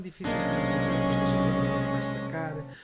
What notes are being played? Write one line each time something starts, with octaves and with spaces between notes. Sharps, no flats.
B1 C3 G#3 A#3 C#4 D4